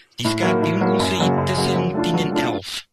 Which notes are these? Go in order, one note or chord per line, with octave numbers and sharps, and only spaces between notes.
A2
F#3 A#3
A2
F#3 A#3
F#2
C#3 F#3 A#3
F#2
C#3 F#3 A#3
F#3
A3 D4 F4
F#3
A3 D4 F4